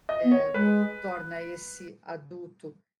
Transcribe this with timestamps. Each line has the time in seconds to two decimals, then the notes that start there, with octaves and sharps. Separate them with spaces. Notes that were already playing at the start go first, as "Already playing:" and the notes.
0.09 D#5
0.24 B3
0.31 C#5
0.54 G#3 B4